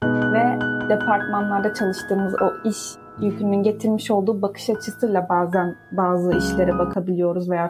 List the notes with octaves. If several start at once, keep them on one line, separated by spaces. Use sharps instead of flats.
B2 G#3 B3 D#4 F#6
F#6
F#6
F#6
F#6
G#6
F#6
F#6
G#6
G#6
F#6
E6
A2 E3 A3
F#6
G#6
C#2 C#3 F#3 F#6
D#6